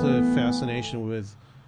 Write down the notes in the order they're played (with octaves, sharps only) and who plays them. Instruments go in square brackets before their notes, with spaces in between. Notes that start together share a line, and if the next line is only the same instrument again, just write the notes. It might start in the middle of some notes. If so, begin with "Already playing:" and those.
Already playing: [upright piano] A2 E3 B3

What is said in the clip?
the fascination with